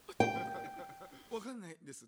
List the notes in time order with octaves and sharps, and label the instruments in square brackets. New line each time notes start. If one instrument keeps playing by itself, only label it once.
[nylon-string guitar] G5